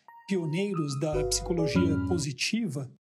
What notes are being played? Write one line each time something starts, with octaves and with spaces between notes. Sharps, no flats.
A#5
D#6 E6
G1 F#4 B4 F5
G#4 D5
F2 G#2 F#3 C#4 B5 F6